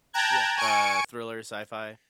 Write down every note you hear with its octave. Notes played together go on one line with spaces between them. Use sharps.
G5 A5 A#5 F#6 G#6
G#5 C#6 C#7 D7